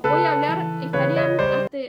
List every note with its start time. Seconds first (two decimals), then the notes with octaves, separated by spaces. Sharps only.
0.04 C#3 A4 B4
0.49 E3
0.93 C#3 B4 C#5
1.16 C#5 D#5
1.39 G3 C5 D5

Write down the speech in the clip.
voy a hablar, estaría hasta